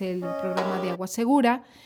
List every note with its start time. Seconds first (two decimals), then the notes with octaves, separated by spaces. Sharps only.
0.22 C#4 D#5
0.57 D#3 G#3 E4 G4